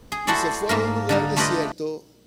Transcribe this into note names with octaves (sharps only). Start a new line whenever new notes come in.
G#4
E4 F#4 A4 C5 D5
G#2 A#3 A#4
D3 G3 D#4
A3 F4 G4 B4 D5 D#5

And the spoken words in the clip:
y se fue a un lugar desierto